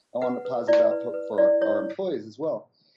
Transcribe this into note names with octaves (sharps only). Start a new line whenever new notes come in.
B4 F#5
B4
E4 D5
B4
B4
E4 D5
E4 C#5